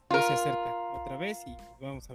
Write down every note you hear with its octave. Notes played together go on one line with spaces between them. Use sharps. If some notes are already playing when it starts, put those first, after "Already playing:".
F4 A#4